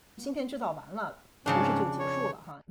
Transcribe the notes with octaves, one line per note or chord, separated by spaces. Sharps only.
F2 G#2 C#3 C#4 D4
C#5